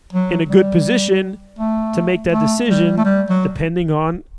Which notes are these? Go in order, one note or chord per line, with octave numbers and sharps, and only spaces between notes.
F#3
G3
A3
A3
G3
A3
G3
F#3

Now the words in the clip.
in a good position to make that decision, depending on